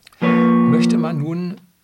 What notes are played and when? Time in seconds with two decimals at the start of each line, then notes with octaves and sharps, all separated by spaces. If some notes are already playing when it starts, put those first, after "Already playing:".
0.22 F3 A#3 B4 C#5